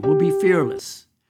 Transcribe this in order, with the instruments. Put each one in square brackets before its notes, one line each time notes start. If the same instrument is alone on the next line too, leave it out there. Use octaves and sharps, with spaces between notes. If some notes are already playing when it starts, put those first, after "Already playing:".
[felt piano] G4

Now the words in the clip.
will be fearless.